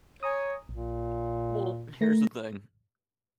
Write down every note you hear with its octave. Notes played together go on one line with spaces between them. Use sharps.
C#5 G#5 A#5 D#6
A#1 A#2
A3 A#4 A#6